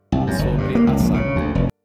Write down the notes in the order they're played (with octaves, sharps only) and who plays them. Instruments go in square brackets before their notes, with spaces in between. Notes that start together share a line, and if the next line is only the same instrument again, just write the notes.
[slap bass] C2
F#2
G1
G2
A#3
C#2
A#1
C#3
D2
F1